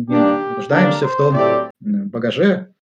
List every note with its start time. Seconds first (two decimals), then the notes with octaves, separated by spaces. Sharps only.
0.10 G2 D#3 G3 A#3 D4 G4
0.71 D3 G3 A#3 D4 A#4
1.02 C5
1.33 A2 F#3 A3 C4 G4 D5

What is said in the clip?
не, не нуждаемся в том багаже,